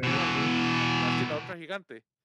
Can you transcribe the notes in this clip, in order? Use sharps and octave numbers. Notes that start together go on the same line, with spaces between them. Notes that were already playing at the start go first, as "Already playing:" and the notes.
B2 E3